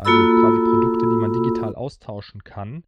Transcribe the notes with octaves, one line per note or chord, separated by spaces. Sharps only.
A#3 F4 F#4 A4 B5 E6